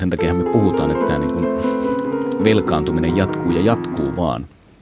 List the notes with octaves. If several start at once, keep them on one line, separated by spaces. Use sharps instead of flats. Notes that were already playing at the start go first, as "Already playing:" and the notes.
F3 A4
C4
G#4
C4
A#4
F3
C5
A3 B4
C4
A3 C5
C4 B4
C#3 B4
C#3
A#4
B3
A4
F#3
F#3
D#3
G#2
D#3
F2
F2
F2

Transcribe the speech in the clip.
Sen takia me puhutaan, että tämä niin kuin velkaantuminen jatkuu ja jatkuu vaan